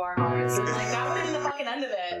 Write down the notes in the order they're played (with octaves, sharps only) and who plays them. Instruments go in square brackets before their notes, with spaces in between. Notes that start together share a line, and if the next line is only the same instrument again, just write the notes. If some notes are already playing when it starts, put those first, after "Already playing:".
[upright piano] B2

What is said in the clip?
our hearts," and like that would have been the fucking end of it.